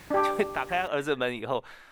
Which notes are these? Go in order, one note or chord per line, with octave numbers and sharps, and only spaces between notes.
D4 G4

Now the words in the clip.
就打开儿子门以后，